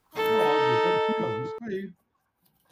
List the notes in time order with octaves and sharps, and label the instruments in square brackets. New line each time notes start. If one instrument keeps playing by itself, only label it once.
[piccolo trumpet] D#4 [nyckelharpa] A4